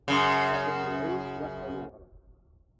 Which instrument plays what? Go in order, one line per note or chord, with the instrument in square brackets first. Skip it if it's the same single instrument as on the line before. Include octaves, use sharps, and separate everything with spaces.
[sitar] F#2 C#3